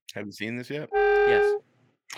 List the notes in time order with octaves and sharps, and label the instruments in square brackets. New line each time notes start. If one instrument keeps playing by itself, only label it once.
[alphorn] G#4 [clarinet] G5